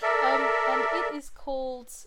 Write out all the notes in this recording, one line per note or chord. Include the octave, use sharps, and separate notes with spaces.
A4 A#4 D5 E5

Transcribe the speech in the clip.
um, and it is called